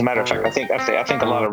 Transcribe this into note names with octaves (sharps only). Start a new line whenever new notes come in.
B2
G1
A#5
G5
C4
A#3
A2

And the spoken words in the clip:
a matter of fact i think i think, I think a lot of